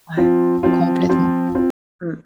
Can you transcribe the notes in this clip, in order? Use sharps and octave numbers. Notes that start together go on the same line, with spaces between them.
F3 C4 F4
F3 C4 F4
F3 C4 F4
C4 F4